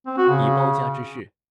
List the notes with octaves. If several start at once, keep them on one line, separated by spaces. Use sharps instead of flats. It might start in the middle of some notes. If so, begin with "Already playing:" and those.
C4
F#4
C#3